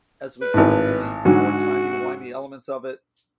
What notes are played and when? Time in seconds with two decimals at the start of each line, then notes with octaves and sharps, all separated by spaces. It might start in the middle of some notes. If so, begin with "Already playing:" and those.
0.42 B4
0.54 G#1 A2
1.25 G#2 D3 F#3 F#4